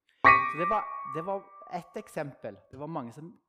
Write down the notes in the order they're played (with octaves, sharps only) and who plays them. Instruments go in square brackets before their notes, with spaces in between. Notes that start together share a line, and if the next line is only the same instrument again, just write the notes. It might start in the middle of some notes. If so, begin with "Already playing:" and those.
[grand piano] C#6 D6 A#6 B6 C#7 D#7